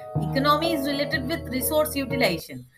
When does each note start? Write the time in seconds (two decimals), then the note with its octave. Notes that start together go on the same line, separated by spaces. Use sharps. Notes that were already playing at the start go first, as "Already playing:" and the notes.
Already playing: D#5 F#5
0.15 D#2 D#3
0.64 C#5 E5
1.13 E1 D#2 D#3
1.61 A#4 C#5
2.10 D#2 D#3 A#4 C#5